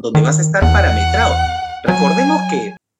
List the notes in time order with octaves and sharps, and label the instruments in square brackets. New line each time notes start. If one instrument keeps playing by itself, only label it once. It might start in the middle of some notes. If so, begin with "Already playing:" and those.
[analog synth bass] D#3
[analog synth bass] E2 [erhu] F#5
[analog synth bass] F#3 [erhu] G#5